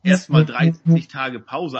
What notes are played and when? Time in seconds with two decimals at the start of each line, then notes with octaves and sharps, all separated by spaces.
0.05 F#3
0.31 D#3
0.59 E3
0.86 E3